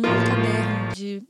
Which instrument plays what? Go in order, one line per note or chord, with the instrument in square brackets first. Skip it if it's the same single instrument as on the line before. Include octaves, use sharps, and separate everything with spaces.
[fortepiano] A1 A2 F3 A#3 F4